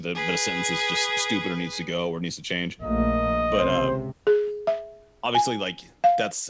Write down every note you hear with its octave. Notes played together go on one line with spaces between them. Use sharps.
G#4 B4
A#1 A3 A#3 D#5
C#2 C3 C5
G#4
E5
G#5
F5